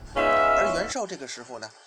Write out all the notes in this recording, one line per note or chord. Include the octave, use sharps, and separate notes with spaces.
G#3 B3 C#4 D#4 F4 E5